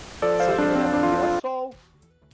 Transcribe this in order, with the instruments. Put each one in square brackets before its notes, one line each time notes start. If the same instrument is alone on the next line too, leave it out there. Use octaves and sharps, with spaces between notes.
[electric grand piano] F3 A4 D5
C5 F5
F2 D4
C4
F2 D4
F4
D4
F4